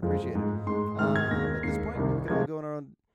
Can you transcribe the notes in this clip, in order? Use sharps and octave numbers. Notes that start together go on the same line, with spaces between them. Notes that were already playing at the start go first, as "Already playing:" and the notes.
F2 F3 G#3
G#2 G#3
G#2 G#3 C6
G#2 D#3 G#3 F6
G#6
D#2 D#3 G#3 A#6
D#2 D#3 G#3 C7
C2 C3 D#3
C3 F3 G#3 G#6